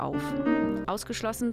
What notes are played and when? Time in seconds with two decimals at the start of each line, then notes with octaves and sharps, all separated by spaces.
0.13 D3 D4
0.30 C#4
0.46 A#3 D#4
0.62 G3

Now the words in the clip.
auf. Ausgeschlossen